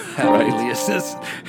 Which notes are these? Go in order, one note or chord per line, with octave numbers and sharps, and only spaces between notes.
D4 C5 G5 A#5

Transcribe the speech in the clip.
have Right. aliases